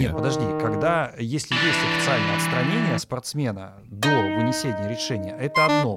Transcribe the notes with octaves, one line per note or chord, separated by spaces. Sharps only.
D#3
E3 D4
D#4
C6
D4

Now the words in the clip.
Нет, подожди, когда, если есть официальное отстранение спортсмена до вынесения решения, это одно.